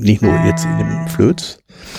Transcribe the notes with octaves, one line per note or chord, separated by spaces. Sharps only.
E3
E3